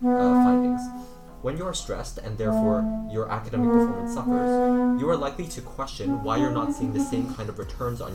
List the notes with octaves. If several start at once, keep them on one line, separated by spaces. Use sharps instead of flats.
B3
A3
B3
A#3
B3
C#4
D4
D4
C#4
C4
C#4
C4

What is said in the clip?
uh, findings. When you are stressed and therefore your academic performance suffers, you are likely to question why you're not seeing the same kind of returns on